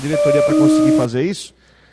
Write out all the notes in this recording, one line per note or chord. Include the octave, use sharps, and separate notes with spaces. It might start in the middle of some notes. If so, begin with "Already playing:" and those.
D5
D#4